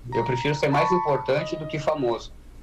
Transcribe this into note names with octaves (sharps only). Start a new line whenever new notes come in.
A#5
A5 B5 C#6
D#5